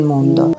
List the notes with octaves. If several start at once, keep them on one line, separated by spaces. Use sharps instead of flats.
E3